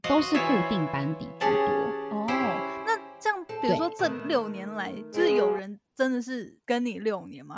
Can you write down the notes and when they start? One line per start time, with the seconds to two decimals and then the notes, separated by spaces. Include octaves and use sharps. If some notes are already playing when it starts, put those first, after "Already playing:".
0.04 F#4 C5 D#5 F5 F#5
0.35 E3 E4 F4 C5 C#5 E5
1.41 C#4 G4 G#4 F#5 A5
2.28 C#4 E4 G4 C5 G5
3.49 C4 A4
3.99 D#3 A3 B4
5.14 F3 G#3 B3 C4